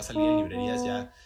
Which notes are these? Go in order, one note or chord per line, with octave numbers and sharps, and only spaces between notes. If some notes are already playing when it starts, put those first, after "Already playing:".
D#4
B3